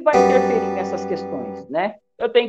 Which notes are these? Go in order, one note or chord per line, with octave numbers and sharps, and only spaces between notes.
F#2 G3 B3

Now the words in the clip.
vai interferir nessas questões? Né? Eu tenho